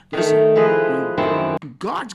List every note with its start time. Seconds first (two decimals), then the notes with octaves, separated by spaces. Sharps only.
0.13 D#3 A3
0.55 F3 G#3 E4 B4 D#5
1.17 F#2 D#3 C4 E4 F#5 A5